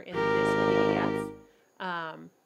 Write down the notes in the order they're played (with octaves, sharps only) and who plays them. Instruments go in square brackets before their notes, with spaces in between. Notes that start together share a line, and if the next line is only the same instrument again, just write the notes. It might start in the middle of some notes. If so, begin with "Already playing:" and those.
[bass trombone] G#1 [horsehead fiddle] G4 A#4